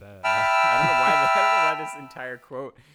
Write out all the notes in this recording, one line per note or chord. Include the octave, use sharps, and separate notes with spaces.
E5 G5 A5 B5 E6 F6